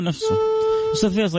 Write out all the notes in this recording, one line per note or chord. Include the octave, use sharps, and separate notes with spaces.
A4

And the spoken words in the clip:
نفسه. أستاذ فيصل